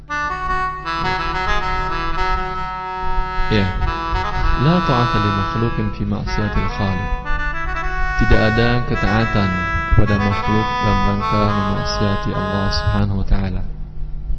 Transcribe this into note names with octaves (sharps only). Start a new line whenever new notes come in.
D4
F#4
F#4
E3
F#3
E3
F#3
G#3
F#3
E3
E3
F#3
F#3
F#3
F#3
E3
F#3
G#3
F#3
E3
F#3
G#3
A3
B3
D4
D4
E4
F#4
E4
F#4
E4
F#4
E4
C#4
B3
A3
B3
A3
G#3
G#3
G#3